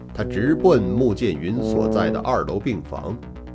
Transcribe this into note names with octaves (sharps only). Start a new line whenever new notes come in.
B2
A2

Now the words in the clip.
他直奔穆剑云所在的二楼病房，